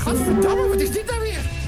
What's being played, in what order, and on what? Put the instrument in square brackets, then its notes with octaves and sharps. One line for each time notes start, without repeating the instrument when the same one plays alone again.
[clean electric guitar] A#3
C4
F#4
A3
G4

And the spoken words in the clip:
Gadverdamme, wat is dit nou weer?